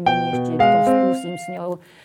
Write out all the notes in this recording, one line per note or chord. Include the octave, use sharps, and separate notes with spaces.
B2 G5
B2
G#3 F5
C4